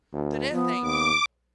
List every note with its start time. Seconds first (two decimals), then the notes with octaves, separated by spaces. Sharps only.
0.13 D2
0.51 F3 B3
0.82 D#2 D6